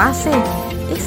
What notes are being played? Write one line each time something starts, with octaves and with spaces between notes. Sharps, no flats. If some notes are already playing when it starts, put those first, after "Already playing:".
Already playing: F4
C3 F3 A#3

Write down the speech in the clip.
hace, es